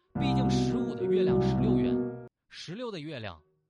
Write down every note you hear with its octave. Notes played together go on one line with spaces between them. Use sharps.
C2
B2
A#3
F#3
C2
B2
A#3